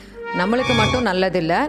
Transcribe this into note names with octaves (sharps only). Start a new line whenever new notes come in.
A#4
D2 G2 C3 G#5 C#6 D6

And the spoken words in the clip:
நம்மளுக்கு மட்டும் நல்லதில்லை.